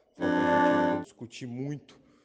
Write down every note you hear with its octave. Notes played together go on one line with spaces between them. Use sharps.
F2 D4